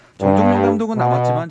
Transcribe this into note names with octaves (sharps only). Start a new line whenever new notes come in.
G2
B2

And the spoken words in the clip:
정정용 감독은 남았지만